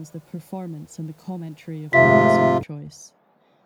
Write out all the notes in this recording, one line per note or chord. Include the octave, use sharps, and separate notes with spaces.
F1 G#2 C3 F4 E5 B6